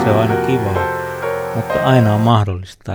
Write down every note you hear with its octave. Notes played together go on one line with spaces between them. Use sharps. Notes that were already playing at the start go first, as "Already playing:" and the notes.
Already playing: F2 C3 F3 A#3 F#4 A#4
F#4 A#4
A4 C5
A#4 C#5
C5 D#5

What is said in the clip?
se ole aina kivaa, mutta aina on mahdollista,